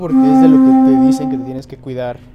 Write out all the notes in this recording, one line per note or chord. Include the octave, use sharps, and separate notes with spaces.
C4